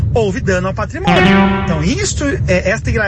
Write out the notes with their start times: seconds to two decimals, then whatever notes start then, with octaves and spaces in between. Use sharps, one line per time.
1.07 F3
1.16 F#4
1.25 G3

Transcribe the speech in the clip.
houve dano ao patrimônio. Então, isto, é, esta